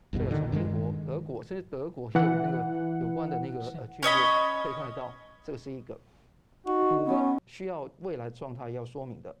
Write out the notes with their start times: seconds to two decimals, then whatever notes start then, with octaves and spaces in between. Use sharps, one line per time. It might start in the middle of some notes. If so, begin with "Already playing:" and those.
0.13 G#1 E2 G2 B2
0.30 A#2 D3 D#3
0.52 G2 D#3 E3 G#3
2.15 E3 F#5
4.03 C#4 C#5 D#5 B5
6.67 D#4 F#4
7.06 B3 C#4